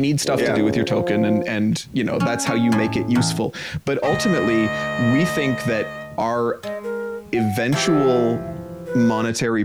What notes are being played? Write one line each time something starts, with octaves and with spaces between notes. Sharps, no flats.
C#2
F3
C#4
C#4
A2
E2
D2 D#5
G#3 D#5
A#4
F#5
E3 F3 G4 E5
B4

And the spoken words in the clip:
need stuff yeah. to do with your token and and you know that's how you make it useful. But ultimately we think that our eventual monetary